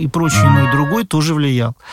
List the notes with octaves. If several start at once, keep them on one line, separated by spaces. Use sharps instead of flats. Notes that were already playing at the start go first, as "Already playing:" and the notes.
F5
D#5
A#5
C#5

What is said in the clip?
и прочий mm-hmm. иной другой тоже влиял.